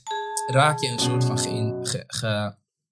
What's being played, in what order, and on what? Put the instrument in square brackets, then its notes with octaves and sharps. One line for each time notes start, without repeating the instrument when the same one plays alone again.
[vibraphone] G#4 A5
[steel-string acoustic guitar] F#2 B2